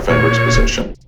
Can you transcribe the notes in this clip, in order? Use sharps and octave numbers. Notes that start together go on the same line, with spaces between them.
A#2 C#5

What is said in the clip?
Fendrick's position.